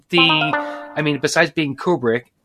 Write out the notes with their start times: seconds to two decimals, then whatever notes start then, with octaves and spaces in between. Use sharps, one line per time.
0.17 C4
0.29 D#4
0.41 F5
0.53 D4